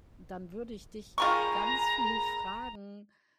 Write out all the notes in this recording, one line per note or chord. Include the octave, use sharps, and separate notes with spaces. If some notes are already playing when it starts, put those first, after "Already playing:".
A#2 G3 G#3 F4 G4 A#5 C#6